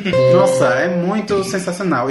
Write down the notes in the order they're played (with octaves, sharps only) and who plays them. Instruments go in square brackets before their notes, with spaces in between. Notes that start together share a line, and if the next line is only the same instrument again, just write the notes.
[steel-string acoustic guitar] C5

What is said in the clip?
Nossa, é muito sensacional.